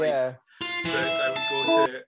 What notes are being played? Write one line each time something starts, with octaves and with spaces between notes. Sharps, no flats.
F4
E3
E5
A5
E4 A4 B4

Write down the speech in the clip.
life that I would go to.